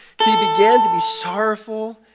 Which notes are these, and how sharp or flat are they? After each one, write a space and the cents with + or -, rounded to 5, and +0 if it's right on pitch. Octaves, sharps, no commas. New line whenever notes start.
A4 +15